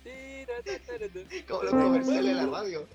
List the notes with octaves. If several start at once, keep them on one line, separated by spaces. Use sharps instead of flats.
C4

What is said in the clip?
Como los Bueno. comerciales de la radio.